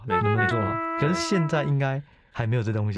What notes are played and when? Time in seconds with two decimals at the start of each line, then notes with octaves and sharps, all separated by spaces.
0.09 A4
0.22 G#4
0.37 F#4
0.51 E4